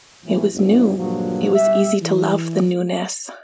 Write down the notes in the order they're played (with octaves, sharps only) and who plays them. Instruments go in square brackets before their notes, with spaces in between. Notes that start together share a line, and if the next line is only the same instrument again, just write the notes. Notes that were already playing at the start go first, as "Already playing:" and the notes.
[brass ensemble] B1 A2 E3
G1 C2 F#2
G2 A#2 D3 F3 F#3
B1 G3 G4 E5
E3